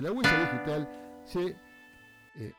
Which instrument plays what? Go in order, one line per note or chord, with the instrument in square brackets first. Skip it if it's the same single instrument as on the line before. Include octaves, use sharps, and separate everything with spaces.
[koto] B3 D4 B4 F5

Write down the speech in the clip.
la huella digital se eh,